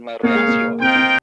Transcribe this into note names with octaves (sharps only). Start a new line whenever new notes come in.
A#3 D#4 G#4 C#5 F5
G#3
A#3
C4 F4 A#4 D#5 G5
C4